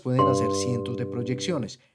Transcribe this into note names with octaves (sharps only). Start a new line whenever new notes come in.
G2 C6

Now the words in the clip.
pueden hacer cientos de proyecciones,